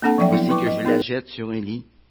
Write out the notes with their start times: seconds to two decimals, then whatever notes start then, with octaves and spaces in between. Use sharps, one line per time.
0.02 A#3 C4 D4 A4 F#5 A5
0.18 F3 F#3 D5 E5 G5
0.33 B3 E4
0.49 E4 B4 G5 C#6 D6
0.66 D#5
0.85 B3 D#4 G#4 A#4